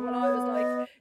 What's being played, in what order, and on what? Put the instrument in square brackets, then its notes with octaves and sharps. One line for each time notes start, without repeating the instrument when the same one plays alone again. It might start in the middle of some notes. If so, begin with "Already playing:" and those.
Already playing: [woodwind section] B3
[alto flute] C#5
D#5